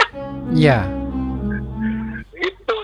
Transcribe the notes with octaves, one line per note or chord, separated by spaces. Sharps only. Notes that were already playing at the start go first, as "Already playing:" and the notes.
C2 B2 C#4
B3
C#4
C4
G#3
A3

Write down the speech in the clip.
Ya. itu